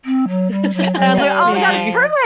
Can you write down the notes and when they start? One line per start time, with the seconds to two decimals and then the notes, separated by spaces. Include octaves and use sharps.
0.05 C4
0.28 F#3
0.51 G3
0.74 F#3
0.96 F#3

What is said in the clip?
And I was like, oh my God, it's